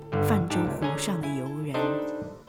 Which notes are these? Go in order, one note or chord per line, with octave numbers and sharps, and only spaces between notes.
G1 D3 G3
G#2 D4 D#4 G4 A5
C#2 A#2
D3 C#4 G#4 G#5 A#5
E4 G#5
D4 D#4 G4 A4 C5 D#5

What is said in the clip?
泛舟湖上的游人，